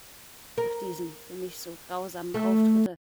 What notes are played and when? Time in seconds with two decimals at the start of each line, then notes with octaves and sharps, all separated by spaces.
0.58 A#4
2.34 A3